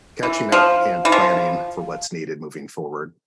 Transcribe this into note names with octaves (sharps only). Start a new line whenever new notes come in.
E3
F3
E3
F3